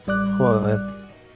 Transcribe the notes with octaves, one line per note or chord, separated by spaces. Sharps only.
A1 G3 D5 D6 F#6